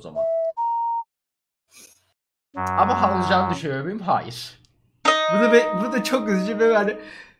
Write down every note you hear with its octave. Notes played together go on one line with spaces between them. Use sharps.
E5
A#5
F#2 F#3
D#4 D#5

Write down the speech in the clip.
zaman. Ama ha olacağını düşünüyor muyum? Hayır. Bu da, be- bu da çok üzücü ve yani